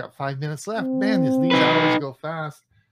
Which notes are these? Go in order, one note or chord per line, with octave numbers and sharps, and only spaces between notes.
C4
D#4 B4